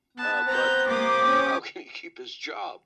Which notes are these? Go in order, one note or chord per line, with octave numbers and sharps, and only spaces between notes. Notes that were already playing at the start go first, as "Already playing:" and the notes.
B3 A5
C4 A#5 G6
A#3 G4 D6 D#6
C#4